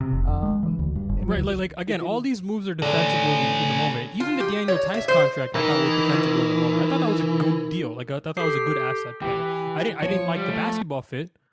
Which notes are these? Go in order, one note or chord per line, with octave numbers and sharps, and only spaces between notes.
C3
F1
F2
G#3
E3
D2
G2
G1
F#3
D2
A2 D3 C#4
F4
G4
C#5
E5
C5
E3 D#4 A#4
G4 A4 C7
E3 G4
F3 C#5
G3
A3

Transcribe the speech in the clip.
Um, right, like, like again, all these moves are defensible in the in the moment. Even the Daniel Theis contract, I thought was defensible in the moment. I thought that was a good deal. Like I thought that was a good asset play. I didn't I didn't like the basketball fit,